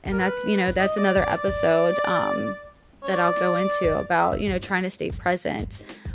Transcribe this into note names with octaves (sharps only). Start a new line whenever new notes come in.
A#4
B4
D#5
D5
D5
D5
C#5
D5
E5